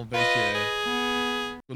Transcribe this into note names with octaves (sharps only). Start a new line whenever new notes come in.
F4 B4 D#5
G#4
B3